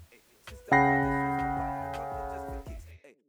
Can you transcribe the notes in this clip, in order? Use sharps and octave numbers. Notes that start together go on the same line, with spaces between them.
C#3 F#5 G5 B5 A#6 C7